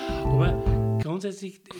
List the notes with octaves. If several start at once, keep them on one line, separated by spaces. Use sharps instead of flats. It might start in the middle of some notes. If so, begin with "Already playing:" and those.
Already playing: C4 E4 G4
D3
C3 A4
A2
A2